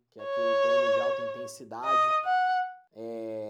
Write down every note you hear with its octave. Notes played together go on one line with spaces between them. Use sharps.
C#5
D#5
F#5